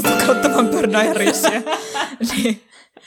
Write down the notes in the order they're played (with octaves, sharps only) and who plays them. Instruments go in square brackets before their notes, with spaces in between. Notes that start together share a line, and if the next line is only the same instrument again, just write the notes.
[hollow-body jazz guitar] G3 D4 B4 [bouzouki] A4 F5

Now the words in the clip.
kautta Vampire Diariesia. niin,